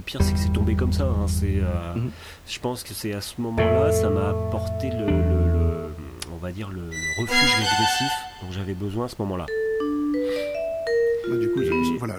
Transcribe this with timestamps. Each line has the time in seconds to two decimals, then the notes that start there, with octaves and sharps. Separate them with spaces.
0.20 G1 E2 G3
3.57 F2 A2 A3
5.08 E2 D4
6.95 B6
7.29 B3 F6 G#6 C7
7.62 F#5 A5 F#6 G6
9.48 A4
9.80 D4
10.14 B4
10.36 D5
10.55 E5
10.87 A#4
11.24 F4
11.57 G4
11.72 B3